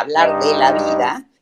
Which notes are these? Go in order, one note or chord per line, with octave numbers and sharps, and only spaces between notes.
G2 D#4